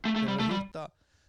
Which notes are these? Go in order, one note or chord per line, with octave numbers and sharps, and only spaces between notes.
A3
A3
G3
A3
G3